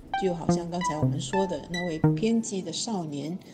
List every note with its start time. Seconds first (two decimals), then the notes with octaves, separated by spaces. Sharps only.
0.14 G5
0.49 F3
0.81 B5
1.02 C3
1.33 A5
1.74 B6
2.04 D#3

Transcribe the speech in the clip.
就好像刚才我们说的那位偏激的少年